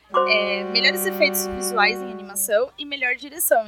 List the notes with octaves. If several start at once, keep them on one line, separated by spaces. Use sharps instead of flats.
G3 F#4 C5 C6 D6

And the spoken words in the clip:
é, melhores efeitos visuais em animação e melhor direção.